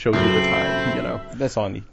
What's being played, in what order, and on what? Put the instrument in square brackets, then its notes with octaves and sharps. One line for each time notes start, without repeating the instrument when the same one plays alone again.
[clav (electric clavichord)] C#2 F#2 [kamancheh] A3 B5 [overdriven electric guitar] C4 [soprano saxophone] E5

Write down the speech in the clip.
shows you the time, you know. That's all I need.